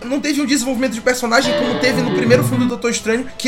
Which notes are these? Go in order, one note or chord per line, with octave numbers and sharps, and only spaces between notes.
E2 E3 D5 A#5
C#4 D4 A4
E3
D3 F#4
A#2 C#3 F#3
B3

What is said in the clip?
Não teve um desenvolvimento de personagem como teve no primeiro filme do Doutor Estranho, que